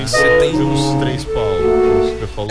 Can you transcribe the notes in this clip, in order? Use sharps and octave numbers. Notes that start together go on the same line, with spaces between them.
F4 A4 B4 D#5
C#3 D#4
A4
A3 A#3 F#4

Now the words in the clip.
em torno tem de uns 3 pau, pelo que você falou.